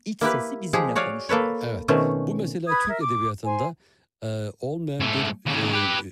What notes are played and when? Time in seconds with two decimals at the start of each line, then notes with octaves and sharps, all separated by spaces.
0.21 A#3 E4 G4 B4
0.73 F3 G#3 G4 G#4
0.95 F#4 C#5 D5 F5 G#5
1.29 A#3 A4 B4 C#5
1.88 B2 D#3 A3 C4 C#4
2.68 B4 B5 D#6 G#6
2.88 A#4 E5
3.02 D6
3.44 C5 G#5
5.00 G#2 A3
5.47 D#2 C#3
5.74 G4 B4